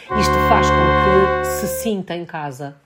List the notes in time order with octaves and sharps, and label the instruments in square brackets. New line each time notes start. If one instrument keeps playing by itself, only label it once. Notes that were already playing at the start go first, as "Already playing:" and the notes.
[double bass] D2 [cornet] F#4 [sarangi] C5 [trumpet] C6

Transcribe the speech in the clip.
isto faz com que se sinta em casa.